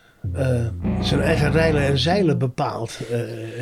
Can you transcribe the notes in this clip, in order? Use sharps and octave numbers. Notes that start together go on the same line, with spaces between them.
F2
A#1 F#3 G#3
F3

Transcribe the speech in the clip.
eh, zijn eigen rijlen en zeilen bepaald eh,